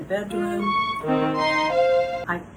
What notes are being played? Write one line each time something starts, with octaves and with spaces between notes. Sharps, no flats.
F4
C#6
D#3 C4
D#4 C6
C5 F5